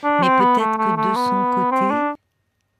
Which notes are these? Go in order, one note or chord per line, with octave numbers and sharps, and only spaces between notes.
D4
C4
B3
A3
A3
A3
B3
C4
D4